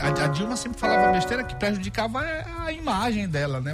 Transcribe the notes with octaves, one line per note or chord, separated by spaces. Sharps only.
F3 G#3 C#4
F#3 B3 D4 F#4 B4